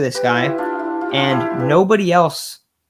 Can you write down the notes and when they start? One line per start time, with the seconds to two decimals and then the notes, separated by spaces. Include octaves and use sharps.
0.15 G4 B4
0.28 F4
0.36 E4 G4
0.58 D4 F4
0.79 E4
1.01 F4
1.09 G4
1.17 D4 F4
1.30 E4 G4
1.60 G4 B4